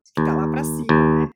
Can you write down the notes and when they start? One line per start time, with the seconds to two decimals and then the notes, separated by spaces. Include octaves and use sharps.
0.17 D#2
0.89 D#2